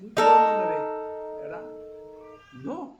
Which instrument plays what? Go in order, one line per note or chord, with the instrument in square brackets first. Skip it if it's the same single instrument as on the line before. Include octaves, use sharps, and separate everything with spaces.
[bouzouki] D#4 A4 A#4